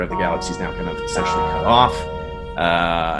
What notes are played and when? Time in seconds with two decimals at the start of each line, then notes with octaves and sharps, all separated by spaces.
0.10 F#3 E4 A#4
1.15 D#2 F#3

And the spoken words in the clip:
of the galaxy is now kind of essentially cut off uh,